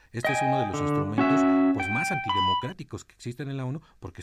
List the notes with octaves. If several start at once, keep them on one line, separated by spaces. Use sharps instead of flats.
D#5 G5 G#5
D3
C#4 F#4 E5
G5
B5